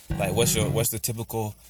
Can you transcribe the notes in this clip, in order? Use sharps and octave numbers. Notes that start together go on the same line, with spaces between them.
F#1 E3
D#3 F#3
F#2 C#3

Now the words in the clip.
Like what's your what's the typical?